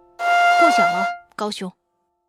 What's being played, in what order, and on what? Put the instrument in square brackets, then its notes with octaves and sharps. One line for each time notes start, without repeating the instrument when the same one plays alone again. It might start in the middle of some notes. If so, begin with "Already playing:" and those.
[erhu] F5